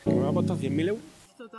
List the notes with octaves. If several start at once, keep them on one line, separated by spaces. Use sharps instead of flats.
G#2 D#3 F#3 A3 C#4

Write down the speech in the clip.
que me va a costar 100.000 euros, Total.